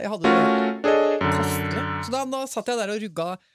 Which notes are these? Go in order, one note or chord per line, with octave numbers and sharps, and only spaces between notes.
A3 C#4 F4 F#4 A4 A#4
D4 G#4 A4 C#5 D#5
F#2 D3